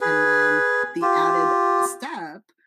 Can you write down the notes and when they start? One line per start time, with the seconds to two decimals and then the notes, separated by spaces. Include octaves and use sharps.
0.01 G#4 B4
1.02 F4 G4